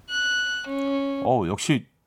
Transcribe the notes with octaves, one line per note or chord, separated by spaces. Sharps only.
F#6
C#4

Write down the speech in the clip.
어, 역시